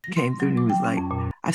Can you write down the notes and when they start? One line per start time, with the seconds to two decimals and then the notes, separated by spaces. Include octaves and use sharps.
0.04 A#6
0.17 C6
0.40 F#3
0.57 D6
0.70 G5
0.84 C#4
0.97 F2
1.11 A#2